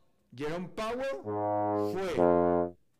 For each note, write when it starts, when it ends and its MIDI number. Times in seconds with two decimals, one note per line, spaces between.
1.25 1.94 44
2.17 2.63 41